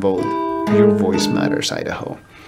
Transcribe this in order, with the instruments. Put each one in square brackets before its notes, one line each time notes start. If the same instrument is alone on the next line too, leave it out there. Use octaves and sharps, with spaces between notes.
[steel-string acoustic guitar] E4 G4
[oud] G#3 [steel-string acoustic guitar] A3
[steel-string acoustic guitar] D#3 D4 A5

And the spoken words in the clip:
vote. Your voice matters, Idaho.